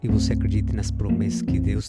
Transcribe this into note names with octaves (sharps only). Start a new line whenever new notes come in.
C2 G2 A3 C4
F3 A3 A#3
A1 E2 E3 C4